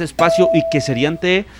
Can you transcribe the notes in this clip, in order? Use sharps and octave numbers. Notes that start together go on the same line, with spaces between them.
E5